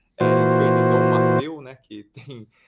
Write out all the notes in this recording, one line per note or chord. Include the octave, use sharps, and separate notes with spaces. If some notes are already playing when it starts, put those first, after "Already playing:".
A#2 E3 F#4 C5